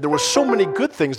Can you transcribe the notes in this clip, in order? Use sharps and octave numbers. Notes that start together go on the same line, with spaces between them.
B4
F4
G4